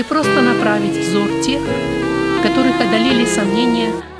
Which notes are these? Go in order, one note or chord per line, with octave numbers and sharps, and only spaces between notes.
C#3 E3 G#3 G4
F4
G#4
A#4
C3 E3 A#3 C#4 G#4
G4
F4
F3 G#3 E4 G#4
A#4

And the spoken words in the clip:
просто направить взор тех, которых одолели сомнения